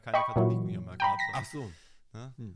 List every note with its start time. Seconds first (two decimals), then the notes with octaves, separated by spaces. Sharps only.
0.14 D#5 G5 B5 C#6
0.36 A#2 E3 F#3
1.00 G5 A#5 B5
1.19 A#6 B6